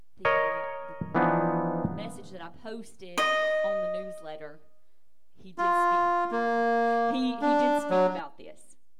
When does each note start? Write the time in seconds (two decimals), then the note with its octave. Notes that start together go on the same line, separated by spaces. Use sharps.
0.25 A#4 C#5 D#5
1.15 E3 F3 B3 D4 D#4
3.18 D#5
5.58 F4
6.31 A#3
7.42 D4
7.90 F#3